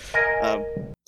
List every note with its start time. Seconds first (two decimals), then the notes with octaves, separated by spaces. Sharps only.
0.14 A#4 D#5 G#5